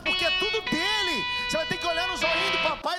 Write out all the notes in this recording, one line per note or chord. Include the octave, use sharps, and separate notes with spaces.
F#4
B4
F3 E4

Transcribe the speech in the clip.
porque é tudo dele. Você vai ter que olhar nos olhinhos do papai